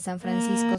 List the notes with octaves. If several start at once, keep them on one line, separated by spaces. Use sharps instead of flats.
A#3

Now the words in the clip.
San Francisco,